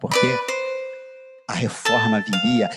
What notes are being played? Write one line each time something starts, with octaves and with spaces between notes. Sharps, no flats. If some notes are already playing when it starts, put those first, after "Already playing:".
B4 D5 B5
C5
A4 A5
F5